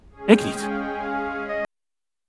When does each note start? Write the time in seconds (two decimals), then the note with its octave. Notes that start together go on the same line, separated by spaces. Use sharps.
0.10 G#3 C#4 G#4
0.34 G5
0.56 G5
0.71 F5
0.80 G5
1.02 F5
1.49 D#5